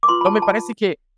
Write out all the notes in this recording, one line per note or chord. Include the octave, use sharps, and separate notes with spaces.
D6
F4 B4 C6
B5
A5
A5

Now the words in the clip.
Então, me parece que,